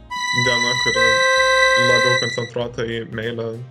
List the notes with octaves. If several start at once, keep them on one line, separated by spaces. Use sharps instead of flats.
B5 B6
C5